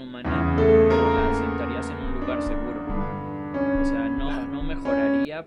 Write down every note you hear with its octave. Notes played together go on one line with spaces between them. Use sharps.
E2 C#3 E3
A3 A4
A#3 A#4
D4
G2 D3
C#4
C#4